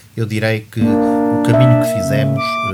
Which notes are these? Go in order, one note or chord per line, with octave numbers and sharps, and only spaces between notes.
A#3 D4
E5
C#3
D6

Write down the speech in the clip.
eu direi que o caminho que fizemos